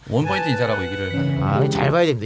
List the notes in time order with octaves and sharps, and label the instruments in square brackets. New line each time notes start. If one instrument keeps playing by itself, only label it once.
[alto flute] B4 [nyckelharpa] G#5 A5
[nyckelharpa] F#5
[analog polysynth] C#3 E3 [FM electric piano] C#4 B6
[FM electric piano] D3 G#3 G4